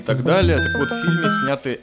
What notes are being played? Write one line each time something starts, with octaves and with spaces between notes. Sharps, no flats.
C3
E3
F2
E3 G6
A#3
F6
A#3
F6
E3
G#3 E6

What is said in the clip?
так далее. Так вот, в фильме сняты